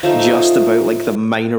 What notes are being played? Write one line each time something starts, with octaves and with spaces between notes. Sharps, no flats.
F3 A3 D#4 F4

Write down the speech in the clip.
just about like the minor